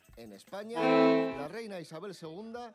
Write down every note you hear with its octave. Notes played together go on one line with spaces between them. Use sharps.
E3 A3 C4